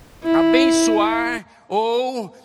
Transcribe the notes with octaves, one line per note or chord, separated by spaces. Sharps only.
E4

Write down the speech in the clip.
abençoar ou